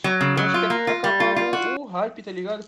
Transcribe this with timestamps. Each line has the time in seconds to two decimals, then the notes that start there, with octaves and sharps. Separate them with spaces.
0.04 F#3
0.21 C#3
0.37 F#3
0.54 F4
0.70 A#3
0.87 F4
1.04 G3
1.20 F4
1.36 F4
1.53 F#4